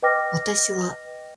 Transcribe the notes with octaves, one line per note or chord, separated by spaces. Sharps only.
B4 D#5 G5 D6 F6 A#6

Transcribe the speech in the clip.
私は